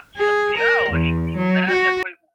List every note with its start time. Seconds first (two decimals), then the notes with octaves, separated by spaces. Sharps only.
0.17 G#4
0.57 A#4
0.89 E2
1.36 F#3
1.69 F#4